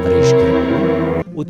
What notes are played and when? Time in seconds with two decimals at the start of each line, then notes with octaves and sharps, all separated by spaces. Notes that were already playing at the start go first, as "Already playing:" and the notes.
Already playing: C4 E4 A#4 C#5
0.14 C3
0.43 E2 E3